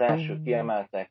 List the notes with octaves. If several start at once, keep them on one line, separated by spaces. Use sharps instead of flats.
D#3
E3
D#3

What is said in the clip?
első kiemeltek